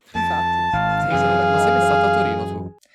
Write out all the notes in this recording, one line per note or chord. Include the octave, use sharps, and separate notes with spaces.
F2 A5
G#1 F5
F#2 E3 G#4